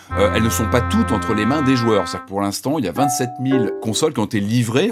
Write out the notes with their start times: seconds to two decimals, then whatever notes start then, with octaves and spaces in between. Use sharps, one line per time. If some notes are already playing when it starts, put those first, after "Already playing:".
0.11 F2 C4
2.96 D4 A#4 E5 F#5
3.51 D4 E4 G4 C5 D5